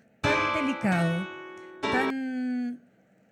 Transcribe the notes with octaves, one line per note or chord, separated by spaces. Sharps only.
D4 E4 G#4 B4 C5 D5
F#4
G3 A3 E4 A#4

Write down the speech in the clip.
tan delicado, tan,